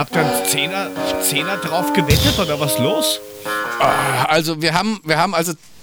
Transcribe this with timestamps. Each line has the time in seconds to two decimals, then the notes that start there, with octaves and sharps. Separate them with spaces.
0.12 F#2 B3
0.96 F#2 D#4
1.37 G#2
1.79 D4
2.62 D#4
3.45 G#2
3.65 A#2
3.86 G#2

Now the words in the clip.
habt ihr einen Zehner, Zehner drauf gewettet oder was los? Ah, Also wir haben, wir haben also